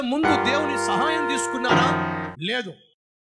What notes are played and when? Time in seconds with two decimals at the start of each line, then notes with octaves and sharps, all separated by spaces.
0.23 G2 F4 A#4 F#5
1.69 F#2 D#3 F3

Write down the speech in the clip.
ముందు దేవుని సహాయం తీసుకున్నారా? లేదు.